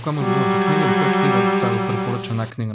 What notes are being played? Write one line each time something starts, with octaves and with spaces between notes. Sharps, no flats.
F#3 G3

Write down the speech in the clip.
коя е любимата книга или коя книга, ако трябва да препоръча една книга